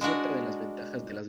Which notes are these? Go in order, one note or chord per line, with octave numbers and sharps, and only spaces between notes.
G#3 D4 F#4 A#4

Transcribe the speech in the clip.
es otra de las ventajas, de las